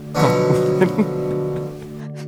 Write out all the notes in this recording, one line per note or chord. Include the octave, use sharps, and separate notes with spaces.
B2 D3 F3 F#3 B3